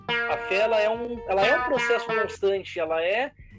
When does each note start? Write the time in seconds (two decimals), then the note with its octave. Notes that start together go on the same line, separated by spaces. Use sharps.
0.09 A#3
1.42 B3
1.76 A#3
2.09 A3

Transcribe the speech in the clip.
A fé ela é um, ela é um processo constante, ela é